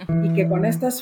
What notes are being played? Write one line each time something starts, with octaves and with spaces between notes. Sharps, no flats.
E3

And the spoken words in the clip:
y que con estas